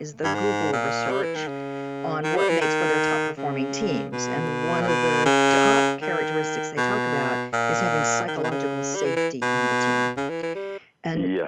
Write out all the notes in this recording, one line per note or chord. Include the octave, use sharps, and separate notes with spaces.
G2
G#2
A#2
G3
E3
D#3
C#3
D#3
G3
E3
D#3
C#3
B2
A#2
B2
C#3
D#3
B2
A#2
D#3
C#3
B2
C#3
G3
E3
E3
B2
C#3
E3
E3
G3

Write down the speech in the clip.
is the Google research on what makes for their top performing teams. And one of the top characteristics they talk about is having psychological safety in the team. And yeah.